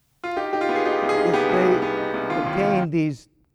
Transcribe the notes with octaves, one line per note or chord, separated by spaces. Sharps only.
F4
D#4 G4
D#4 G4
F4
B3
G#4
D#4 G4
C2
G#4
D#4
B3 G4
C2
C2
B3
D#4
C2
D#2 F4
D#2
F4
D#3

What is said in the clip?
if they contain these